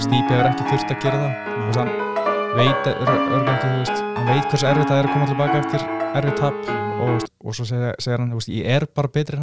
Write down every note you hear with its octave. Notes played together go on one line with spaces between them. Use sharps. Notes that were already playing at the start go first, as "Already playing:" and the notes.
Already playing: C#3
G#5
E2
F#5
A5
G#2 G#5
G#2 E5
G#3
A4
G#3
B4
E5
G#3 D5
D5
C#2 C#5
C#3 D5
C#2 E5
G#3 G#5
A5
D2 G#5
C#3 G#5
D2 G#5
A2 F#5
E5
A2
E5
G#3 A4
G#3 G#4
A2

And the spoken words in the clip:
Stípi hefur ekki þurft að gera það Nei. og hann veit örgulega ekki, þú veist hann veit hversu erfitt það er að koma tilbaka eftir erfitt tap Mhm. og, þú veist, og svo segir, segir hann, þú veist, ég er bara betri en